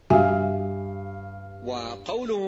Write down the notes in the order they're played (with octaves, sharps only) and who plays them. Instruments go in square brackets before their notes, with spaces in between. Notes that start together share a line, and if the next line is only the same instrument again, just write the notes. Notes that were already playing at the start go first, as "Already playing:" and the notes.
[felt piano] G2 F5 [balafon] F#4 E5 G#5